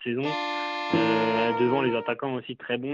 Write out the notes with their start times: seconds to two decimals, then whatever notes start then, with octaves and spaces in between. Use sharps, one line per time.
0.24 D4 F4
0.93 E3 A#4